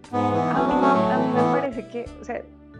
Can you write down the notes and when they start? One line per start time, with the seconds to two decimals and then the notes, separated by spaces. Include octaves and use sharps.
0.12 G#2 B3
0.32 E3 B3
0.53 F#3 A3 C#4
0.67 B3 D4
0.74 F#3
0.80 A3 C#4
0.95 A2 A3
1.15 E3
1.35 E3 B3